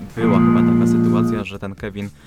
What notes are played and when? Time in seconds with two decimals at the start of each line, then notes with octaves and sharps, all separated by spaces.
0.17 A#2 F3 G#3